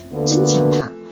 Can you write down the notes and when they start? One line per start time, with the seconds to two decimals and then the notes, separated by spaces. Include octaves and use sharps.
0.11 D2 D3 A#3 B3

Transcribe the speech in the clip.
增强它